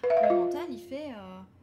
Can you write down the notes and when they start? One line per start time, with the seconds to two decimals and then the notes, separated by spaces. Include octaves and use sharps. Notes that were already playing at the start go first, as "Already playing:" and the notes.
0.04 B4
0.10 E5
0.17 F5
0.23 D#5
0.30 F4